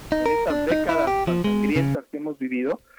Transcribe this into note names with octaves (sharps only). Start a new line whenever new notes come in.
D#4
A#4
D4
D#4
E4
G4
F3
G#3
C#3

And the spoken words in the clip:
en estas décadas tan sangrientas que hemos vivido,